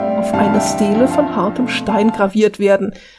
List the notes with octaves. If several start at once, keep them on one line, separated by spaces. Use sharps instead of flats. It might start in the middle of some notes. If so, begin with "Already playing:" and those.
Already playing: A2 G3 C4 D5 E5 F5 G5
D2 C3 E3 G3 F5 A5
F5 A5
E5 G5
G2 F3 C4 E5 G5
F5 A5
B2 A3 C4
F5 A5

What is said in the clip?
auf eine Stele von hartem Stein graviert werden,